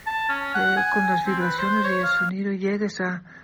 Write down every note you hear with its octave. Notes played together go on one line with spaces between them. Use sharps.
A5
C#4
F#5
G#5
C4
B4
C5
C#5
F5